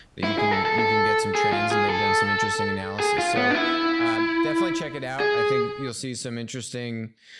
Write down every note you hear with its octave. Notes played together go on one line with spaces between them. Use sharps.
E4
G#4
A4
A4
A4
G#4
F4
G#4
A4
G#4
F4
B3
D4
E4
G#4